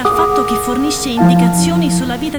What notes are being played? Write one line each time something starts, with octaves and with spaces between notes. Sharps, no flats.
G#4 F#5 D6 D#6
F3 E4 F5 A5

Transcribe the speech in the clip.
al fatto che fornisce indicazioni sulla vita